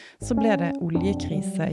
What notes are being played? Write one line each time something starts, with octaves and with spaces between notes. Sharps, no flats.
G#1
C#4
E1 F2 C4 D4
F#3 G3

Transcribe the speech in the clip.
så ble det oljekrise